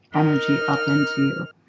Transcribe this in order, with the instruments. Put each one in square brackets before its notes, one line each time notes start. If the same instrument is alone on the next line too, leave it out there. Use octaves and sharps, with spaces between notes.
[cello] D#4 A#4 [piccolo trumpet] F6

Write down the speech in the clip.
energy up into you.